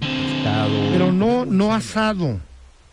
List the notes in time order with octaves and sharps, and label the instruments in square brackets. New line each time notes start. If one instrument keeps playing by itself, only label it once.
[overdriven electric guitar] D3 C4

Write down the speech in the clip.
pescado. pero no, no Sí, asado.